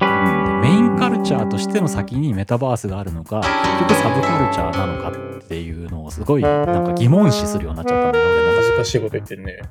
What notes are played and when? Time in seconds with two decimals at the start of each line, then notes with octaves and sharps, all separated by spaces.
0.01 G3 C#4 B4
3.42 C#4 D4 E4 G4 G#4 A#4
3.64 F#2 G3 E4 F#4
3.89 G2 E3 G#3 C#4 G#4 B4
4.23 A4 E5
4.73 C3
6.42 D3
6.66 F3
7.11 G#3
7.83 B3
8.13 A#4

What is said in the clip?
うん。でメインカルチャーとしての先にメタバースがあるのか結局サブカルチャーなのかっていうのをすごいなんか疑問視するようになっちゃったんだよね俺の中で。難しいこと言ってるね。